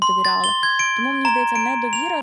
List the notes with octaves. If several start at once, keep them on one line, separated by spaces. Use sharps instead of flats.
C6
A6
G7
G#6
D7
A#5
D7
F7